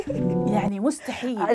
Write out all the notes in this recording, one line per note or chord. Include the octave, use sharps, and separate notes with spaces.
C#3 F3 F#3 B3 D4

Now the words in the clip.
يعني مستحيل.